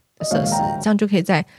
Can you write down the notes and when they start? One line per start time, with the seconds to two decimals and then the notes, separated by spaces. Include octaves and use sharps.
0.20 D#5
0.31 A#1 G#2 D#3 C#5 F5
0.52 G5 A#5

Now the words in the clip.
的设施，这样就可以在